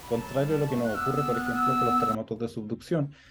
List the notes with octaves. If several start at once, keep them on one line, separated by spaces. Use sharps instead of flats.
B5
F#3 A5
G3
A3
F#6
B3 E6
E6
F#6
F#6
E6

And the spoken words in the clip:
Contrario a lo que nos ocurre, por ejemplo, con los terremotos de subducción,